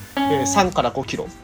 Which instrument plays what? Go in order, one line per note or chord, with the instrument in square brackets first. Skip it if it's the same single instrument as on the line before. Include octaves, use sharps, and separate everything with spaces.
[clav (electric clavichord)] C#4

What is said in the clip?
えー、3から5キロ、